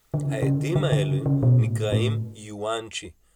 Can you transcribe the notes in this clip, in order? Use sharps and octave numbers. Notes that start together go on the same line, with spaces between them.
D3
C#3
C#3
D3
D3
D3
C#3
C#3
B2
A2
A2